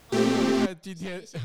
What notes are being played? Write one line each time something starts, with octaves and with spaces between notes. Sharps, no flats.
A#2 A3 C4 G4